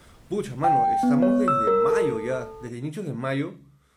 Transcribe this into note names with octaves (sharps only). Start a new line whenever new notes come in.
G5
B3
C#5
E6
A#4
A4